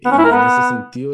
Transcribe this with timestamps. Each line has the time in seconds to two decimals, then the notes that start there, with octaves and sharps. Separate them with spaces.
0.05 B3
0.12 C#4
0.18 E4
0.25 A#4
0.31 B3